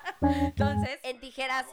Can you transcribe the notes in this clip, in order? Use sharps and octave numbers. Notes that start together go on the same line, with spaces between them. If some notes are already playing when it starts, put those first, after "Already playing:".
E2 C#4 D4 C#5 G#5
F2 G#2 G#3 G#5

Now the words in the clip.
Entonces, en tijeras.